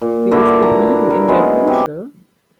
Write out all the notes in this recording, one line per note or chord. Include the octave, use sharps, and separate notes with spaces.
A#2
G2 D3 E4 F#4
A#5
A#4
F#3 G#3 B3 C#4
C3 G4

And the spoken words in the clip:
sie ist geblieben in der Dusche.